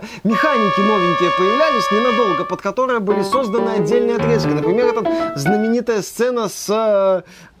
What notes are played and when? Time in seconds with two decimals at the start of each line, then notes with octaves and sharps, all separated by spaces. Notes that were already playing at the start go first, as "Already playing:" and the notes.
0.32 C#5 D5
3.10 G3
3.32 C#6
3.58 G3
3.77 G#3
3.91 G#3
4.19 D#2
4.44 D3
4.62 A4
4.82 A4
5.05 E4
5.20 E5
5.46 F#5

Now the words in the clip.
механики новенькие появлялись ненадолго, под которые были созданы отдельные отрезки. Например, эта знаменитая сцена с